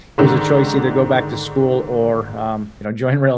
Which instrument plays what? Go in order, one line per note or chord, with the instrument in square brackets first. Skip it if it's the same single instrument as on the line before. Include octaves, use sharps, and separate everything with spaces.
[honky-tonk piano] G#2 D3 D#3